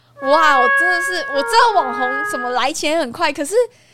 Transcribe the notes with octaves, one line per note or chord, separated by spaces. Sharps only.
C#5
A#4
G#4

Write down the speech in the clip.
哇，我真的是我知道网红什么来钱很快，可是